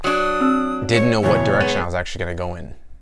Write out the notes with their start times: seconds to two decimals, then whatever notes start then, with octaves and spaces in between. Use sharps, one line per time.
0.04 F#3 D4 D#6
0.41 C4 E6
0.94 C#5 C#7
1.23 D2 B2 E3 C#5
1.60 G#2 B3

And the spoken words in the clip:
didn't know what direction I was actually going to go in